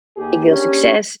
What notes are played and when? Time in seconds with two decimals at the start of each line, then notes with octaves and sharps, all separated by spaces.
0.17 D#2 G4 G#4
0.50 A#3 C#4 D4 G4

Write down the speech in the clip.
Ik wil succes.